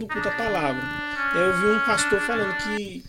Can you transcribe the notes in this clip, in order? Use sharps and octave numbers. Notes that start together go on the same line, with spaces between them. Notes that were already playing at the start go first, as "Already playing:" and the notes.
D#4
D4
C#4
D4
D4
C#4
D4